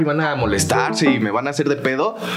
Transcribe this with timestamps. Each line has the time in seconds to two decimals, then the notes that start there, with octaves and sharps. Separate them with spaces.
0.21 B5 D6 A6
0.42 D#2 G#2
0.57 F#2 D#3
0.72 D#3 G4 B4
0.88 A3 E4
1.06 G#3 B3 C#4 D4 G4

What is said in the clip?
y van a molestarse y me van a hacer de pedo,